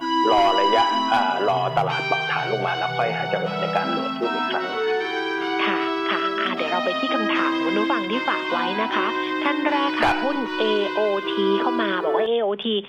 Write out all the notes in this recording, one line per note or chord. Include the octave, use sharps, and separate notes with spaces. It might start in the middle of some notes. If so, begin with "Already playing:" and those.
Already playing: C4 E4 B5
G4
D#4 F#4
E4 G4
C4 E4
D#4
A3 C4
G3 B3
C3
C3
D#3
C3 G5
D#3
F#5
C3
F#5
C3 E3
C3 E3
D#3 F#3
E3 G3 E5
A3 C4
B3 D#4 E5
D#4 F#4
F#5
F#4 A4
E4 G4 G5
F#5
E5
G3
A3
B3
A3 C4 D#5
A3
B3
A3 C4
C4 E4
C5
D#4 F#4 C5
D#4 F#4
B3 D#4 B4
C4 E4
D#4 F#4 C5
B4
B4
C5
E4 G4 B4
F#4 A4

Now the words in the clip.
รอระยะอ่ารอตลาดปรับฐานลงมาแล้วค่อยหาจังหวะในการโหลดทุนอีกครั้งหนึ่งครับค่ะค่ะอ่าเดี๋ยวเราไปที่คำถามของคุณผู้ฟังที่ฝากไว้นะคะ ท่านแรกครัค่ะบหุ้น AOT เข้ามาบอกว่า AOT